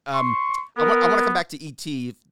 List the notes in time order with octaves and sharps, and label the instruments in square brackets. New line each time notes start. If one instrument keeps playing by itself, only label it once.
[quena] C6 [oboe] C#6
[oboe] B3 [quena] A#4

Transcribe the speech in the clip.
Um, I want I want to come back to ET.